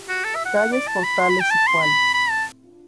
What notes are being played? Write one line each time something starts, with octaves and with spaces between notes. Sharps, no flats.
F#4
A4
E5
F#5
F#5
D5
A5
B5
C6
B5
G5
A5
C6
B5
B5
A5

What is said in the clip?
Calles por tales y cuales.